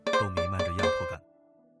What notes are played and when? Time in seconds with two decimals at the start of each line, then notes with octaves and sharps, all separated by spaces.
0.07 D5
0.13 C5
0.37 D5
0.59 D5
0.79 D5
0.83 C5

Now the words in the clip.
都弥漫着压迫感。